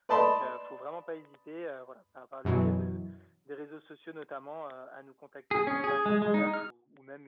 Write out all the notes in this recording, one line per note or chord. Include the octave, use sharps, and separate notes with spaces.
B4 D5 D#5 A5 B5 C6
F#2 B2 E3 F#3
G#4
C#4
G#4
G#3
G#3
D#4
F6